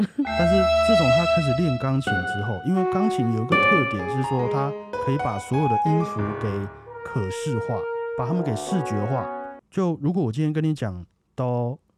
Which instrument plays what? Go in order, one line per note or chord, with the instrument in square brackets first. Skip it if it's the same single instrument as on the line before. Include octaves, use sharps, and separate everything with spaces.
[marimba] D#2 A3 G6 [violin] E5 E6
[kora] F#5
[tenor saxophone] F#4
[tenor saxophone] C#4 [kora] D5
[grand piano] G#4
A#5
G#3
B4
F#5
G#5
G#3
D6
D1
[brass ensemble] A#4
D2
B3 C#4 F#4